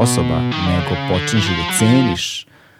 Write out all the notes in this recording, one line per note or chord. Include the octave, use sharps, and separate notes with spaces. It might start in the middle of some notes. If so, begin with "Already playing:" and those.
Already playing: B2
D#3
D3
C#3
D3
E3
F3
F#3
F3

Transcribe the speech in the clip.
osoba, nego počneš da ceniš